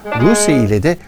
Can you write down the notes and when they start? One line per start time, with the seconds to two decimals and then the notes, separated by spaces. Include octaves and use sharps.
0.04 G#3
0.12 D4
0.19 G#3